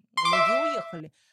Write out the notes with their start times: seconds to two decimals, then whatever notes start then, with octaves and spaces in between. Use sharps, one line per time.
0.17 C6
0.25 D6
0.33 E5